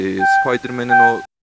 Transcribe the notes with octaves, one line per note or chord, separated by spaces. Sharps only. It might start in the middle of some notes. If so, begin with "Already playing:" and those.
G5
G5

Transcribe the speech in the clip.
e, Spider-Man'in o